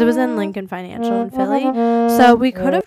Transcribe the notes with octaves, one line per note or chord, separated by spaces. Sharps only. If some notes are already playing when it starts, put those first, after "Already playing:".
Already playing: D#4
A#3
C4
C#4
C4
A#3
F#3